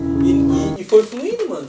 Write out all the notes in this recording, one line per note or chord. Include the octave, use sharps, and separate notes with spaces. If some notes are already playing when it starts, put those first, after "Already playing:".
Already playing: E1 C#3 E4
C#3
D#2